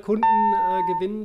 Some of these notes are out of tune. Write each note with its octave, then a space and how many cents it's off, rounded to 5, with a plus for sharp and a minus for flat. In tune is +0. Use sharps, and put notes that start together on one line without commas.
A5 +40